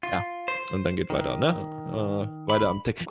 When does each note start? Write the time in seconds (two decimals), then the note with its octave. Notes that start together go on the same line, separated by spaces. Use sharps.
0.03 F4
0.48 C5
1.10 D#3
2.50 B5